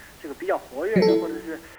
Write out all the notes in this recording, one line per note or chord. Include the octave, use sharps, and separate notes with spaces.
F#3
A4
E4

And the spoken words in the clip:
这个比较活跃的，或者是